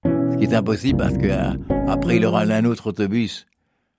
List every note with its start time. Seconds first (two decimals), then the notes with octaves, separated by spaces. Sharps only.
0.05 B2 E3 C#4
0.89 F#1 C2 A#2
1.70 G#1 B2 C#4
2.05 F3